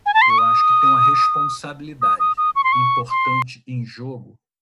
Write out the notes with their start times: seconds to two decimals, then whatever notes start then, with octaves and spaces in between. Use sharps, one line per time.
0.06 G#5
0.14 A5
0.22 C6
0.30 C#6
0.38 D#6
2.02 D#6
2.20 D#6
2.38 D#6
2.56 C#6
2.64 C6
2.73 C#6
3.10 C6